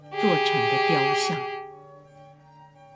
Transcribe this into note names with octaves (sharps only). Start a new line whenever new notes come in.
G4 G#4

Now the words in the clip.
做成的雕像。